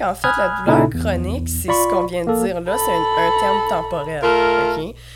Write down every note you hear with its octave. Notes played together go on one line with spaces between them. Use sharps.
G#5 B5 D#6 F6 F#6 G#6
A#2 C#3 C#4 D#4 E4 A4
E2
F4 D5 B5 C#6
A#3 A4
A4 B5
A3 F4 A#4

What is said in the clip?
En fait, la douleur chronique, c'est ce qu'on vient de dire là, c'est un, un terme temporel. OK?